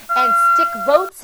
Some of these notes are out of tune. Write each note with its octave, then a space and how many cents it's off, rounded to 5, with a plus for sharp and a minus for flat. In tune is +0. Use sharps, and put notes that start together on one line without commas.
F5 -35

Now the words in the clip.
and stick votes